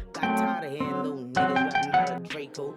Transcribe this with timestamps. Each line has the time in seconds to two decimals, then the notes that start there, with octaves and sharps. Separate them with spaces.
0.23 F#3 A3 C4 G5
0.80 F#3 C4
1.36 F#3 C4 F#5
1.56 G5
1.75 G5
1.93 F#3 B3 F#5